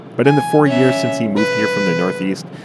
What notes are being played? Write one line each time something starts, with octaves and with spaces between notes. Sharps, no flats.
G#5
C#4 E5
B4